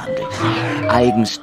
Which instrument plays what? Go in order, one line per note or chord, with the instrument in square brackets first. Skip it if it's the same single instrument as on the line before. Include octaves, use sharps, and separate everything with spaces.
[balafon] C5
B5
E4
B4
D4
D#5
F#5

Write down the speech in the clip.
handelt, eigens